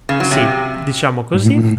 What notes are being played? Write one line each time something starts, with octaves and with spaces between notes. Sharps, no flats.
C#3
F#3
C3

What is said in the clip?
sì, diciamo così, Mm.